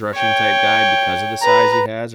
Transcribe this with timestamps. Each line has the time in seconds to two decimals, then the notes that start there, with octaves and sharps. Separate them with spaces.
0.14 C#5 G5
1.42 B4 A#5